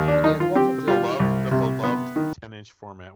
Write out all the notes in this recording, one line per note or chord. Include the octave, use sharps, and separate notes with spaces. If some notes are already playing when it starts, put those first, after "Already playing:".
Already playing: D#2
D4
D#3 D#4
F4
C4 G4
G3 F4
C2
C3
B3
D#3